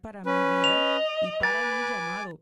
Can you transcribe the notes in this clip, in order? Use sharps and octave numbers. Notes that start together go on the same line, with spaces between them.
C#4 B4
D#5 F7
B4 G#5 D6 A6